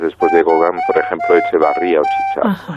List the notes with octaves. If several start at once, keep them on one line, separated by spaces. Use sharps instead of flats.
G5
F#5
F#5
G5
F#5
F5
F#5
G5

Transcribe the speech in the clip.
después de Gauguin, por ejemplo, Echevarría o Chichar.